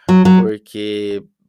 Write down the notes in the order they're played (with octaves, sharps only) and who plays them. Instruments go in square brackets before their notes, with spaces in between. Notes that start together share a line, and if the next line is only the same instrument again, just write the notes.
[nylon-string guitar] F#3
F#3